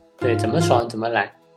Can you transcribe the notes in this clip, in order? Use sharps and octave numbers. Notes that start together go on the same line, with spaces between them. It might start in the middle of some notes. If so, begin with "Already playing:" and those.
G#2 F4
G#2
F4